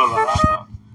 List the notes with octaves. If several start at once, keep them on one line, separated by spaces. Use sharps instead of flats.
A4
D#5
D#5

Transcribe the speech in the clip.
la Raza,